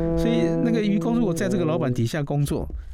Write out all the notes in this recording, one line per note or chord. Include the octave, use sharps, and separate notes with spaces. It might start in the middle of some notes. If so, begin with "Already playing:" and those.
Already playing: E3
E3
B2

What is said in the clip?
所以那个渔工如果在这个老板底下工作。